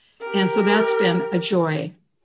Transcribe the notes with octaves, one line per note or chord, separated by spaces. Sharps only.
G4 A#4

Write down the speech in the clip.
And so that's been a joy.